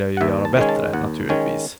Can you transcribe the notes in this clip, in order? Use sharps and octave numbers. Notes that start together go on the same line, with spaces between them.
F#5
D#2 E5
A5
D#3 G#3 C#4 G#5
A5
D#2 F#5
D#3 G#3 C#4 G#5